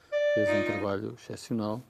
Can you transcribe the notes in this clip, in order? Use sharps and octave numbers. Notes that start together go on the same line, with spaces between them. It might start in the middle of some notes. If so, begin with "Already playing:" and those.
D5
D#4 F4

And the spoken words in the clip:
fez um trabalho excepcional.